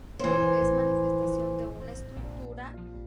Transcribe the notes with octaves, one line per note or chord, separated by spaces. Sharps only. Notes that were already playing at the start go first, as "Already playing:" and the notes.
E3 C5